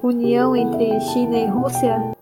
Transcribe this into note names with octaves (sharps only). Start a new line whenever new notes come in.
C#3 G4
A4
E3 B3 F#5
E5
C#3 G5
A5
E3 B3 A5
F#5
G5
B2 F#5
G5
G5
A3 A5